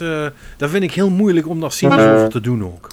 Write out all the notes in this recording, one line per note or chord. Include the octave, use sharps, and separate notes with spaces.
C#3
C#4
A2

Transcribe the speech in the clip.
eh daar vind ik heel moeilijk om daar cynisch over te doen ook.